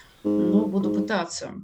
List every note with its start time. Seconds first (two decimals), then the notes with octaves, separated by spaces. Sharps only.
0.25 G#2
0.83 G#2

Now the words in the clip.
но буду пытаться.